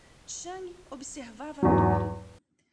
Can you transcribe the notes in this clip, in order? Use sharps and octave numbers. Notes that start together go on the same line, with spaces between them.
E2 G#2 F#3